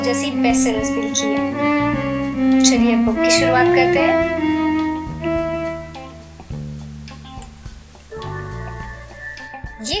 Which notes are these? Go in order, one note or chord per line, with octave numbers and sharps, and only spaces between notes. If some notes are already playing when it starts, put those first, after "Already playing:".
Already playing: C#4
C4
C#4
C#4
D4
C#4
C4
A#3
E4
F4
E4
D#4
E4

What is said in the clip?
जैसी बेस्ट सेलर्स भी लिखी है। चलिए बुक की शुरुआत करते हैं। ये